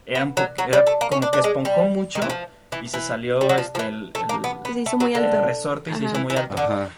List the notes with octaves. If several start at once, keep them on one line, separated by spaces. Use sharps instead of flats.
B3
F#3
F#3
G3
A3
A#3
C#4
D4
D4
G#3
G3
D#3
E3
F3
E3
E3
G3
F#3
F3
F3
E3
A3
A#3
B3
B3
A3
F#3
D3
E3
E3
D#3
D3